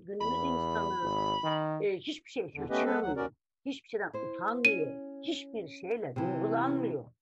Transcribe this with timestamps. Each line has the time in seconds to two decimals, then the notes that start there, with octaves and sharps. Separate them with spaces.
0.21 E2 B5
1.02 G#1
1.43 D#3
2.53 E2 D3
2.70 A3 B3 C#4 G4 B4 D#5
2.85 G#3 B3 A4 B4
3.02 D2 F#3 F#5
3.16 D#2 C#4 F#4 A#4 D5
4.13 E4 C5
4.65 C#4 D#7
6.16 C3 E3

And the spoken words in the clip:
günümüz insanı e, hiçbir şey şaşırmıyor. Hiçbir şeyden utanmıyor. Hiçbir şeyle duygulanmıyor.